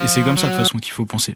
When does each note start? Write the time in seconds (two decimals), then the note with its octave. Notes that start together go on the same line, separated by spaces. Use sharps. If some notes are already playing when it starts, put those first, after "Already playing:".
Already playing: F3
0.36 F#3